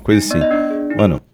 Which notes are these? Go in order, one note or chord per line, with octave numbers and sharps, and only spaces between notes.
D#4
B3 D5
D#5
B3 D4 D5
G#4
D#4
C5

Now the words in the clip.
coisa assim. Mano,